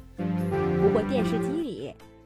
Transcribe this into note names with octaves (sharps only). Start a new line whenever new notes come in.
G2 F3
F2 D3 F3 G4
G2 G3
A2 F3 G4